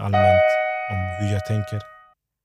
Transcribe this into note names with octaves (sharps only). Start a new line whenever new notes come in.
D#5 F#5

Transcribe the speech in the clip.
allmänt om hur jag tänker,